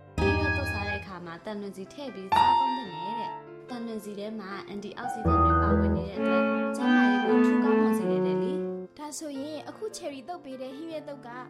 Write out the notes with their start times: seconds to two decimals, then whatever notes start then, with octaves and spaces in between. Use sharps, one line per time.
0.18 E2 G2 D#4 G4 G#5 G#6
2.32 A5 A#5
5.03 F#5 G5
5.25 E2 D#6
5.49 F#6 G6
5.67 G#3 B4
6.14 A3 C#4
6.79 B3 G5
7.24 A3 B3
7.61 A3
8.02 F#3